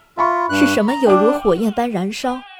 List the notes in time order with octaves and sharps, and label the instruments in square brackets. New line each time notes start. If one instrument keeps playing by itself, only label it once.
[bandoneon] F4 [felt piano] E5 B5 C#6
[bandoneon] G2 F#6
A#5
[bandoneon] D4 [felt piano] G5 D6